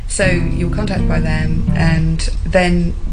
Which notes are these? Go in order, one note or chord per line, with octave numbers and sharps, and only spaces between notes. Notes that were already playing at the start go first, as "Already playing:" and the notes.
E2 C3 E3
G#2 F3 A#3
F#2 D3 F#3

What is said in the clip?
so you were contacted by them, and then